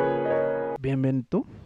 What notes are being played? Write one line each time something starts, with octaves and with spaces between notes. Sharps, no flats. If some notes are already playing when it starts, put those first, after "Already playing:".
Already playing: C#3 F3 A#3 G#4 B4 C#5
D#5
A#4 C#5